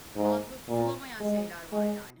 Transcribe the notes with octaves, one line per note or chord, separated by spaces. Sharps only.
G#2
A#2
G#3
G#3